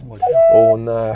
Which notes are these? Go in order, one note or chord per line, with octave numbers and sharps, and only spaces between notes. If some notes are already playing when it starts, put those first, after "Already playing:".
F#5
B4
E5